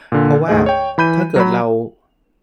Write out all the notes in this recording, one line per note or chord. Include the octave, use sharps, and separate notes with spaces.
A#2 D3
D2 G#2 A3 G#4 D#5
C#5 G5
E3 B5 G6 D#7
F#3 B5